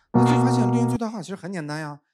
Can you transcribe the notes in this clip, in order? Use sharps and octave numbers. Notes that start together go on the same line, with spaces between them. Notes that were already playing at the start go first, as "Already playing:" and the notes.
B2 A#3